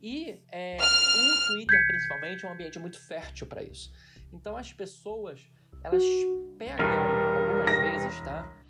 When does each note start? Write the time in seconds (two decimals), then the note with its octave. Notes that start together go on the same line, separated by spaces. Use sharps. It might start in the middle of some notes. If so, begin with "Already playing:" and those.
0.81 F6
1.69 G6 G#6 B6 C#7
5.92 F#4
6.79 E1 D2 G2 A#4 F6
7.67 A#6